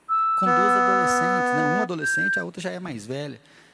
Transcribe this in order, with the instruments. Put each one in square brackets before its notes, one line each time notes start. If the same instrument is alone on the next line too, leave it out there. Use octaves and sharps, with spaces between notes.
[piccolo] E6
[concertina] B3
[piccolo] G6